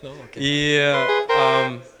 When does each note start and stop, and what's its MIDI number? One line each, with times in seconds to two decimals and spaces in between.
0.93 1.18 71
0.93 1.18 84
1.08 1.22 68
1.29 1.66 70
1.29 1.66 72
1.29 1.66 79
1.29 1.66 84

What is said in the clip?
Ну. И э,